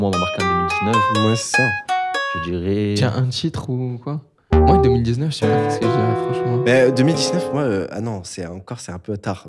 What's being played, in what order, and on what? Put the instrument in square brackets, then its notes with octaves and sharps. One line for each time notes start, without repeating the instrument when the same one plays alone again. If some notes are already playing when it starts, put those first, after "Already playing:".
[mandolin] D#5
G4
G#4
C5
C#5
G#5
F#4
C#5
[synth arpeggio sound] D#2 [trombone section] G4
[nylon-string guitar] A2 D3 B3
[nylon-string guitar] E3 F4 [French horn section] F#4
[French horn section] D3 G#4 C5
[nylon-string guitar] C4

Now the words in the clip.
moi, m'a marqué en 2019, Ouais, c'est ça. je dirais. Tiens, un titre ou quoi? Moi, 2019, je sais pas qu'est-ce que je dirais, franchement. Mais 2019, moi, euh, ah non, c'est encore, c'est un peu tard.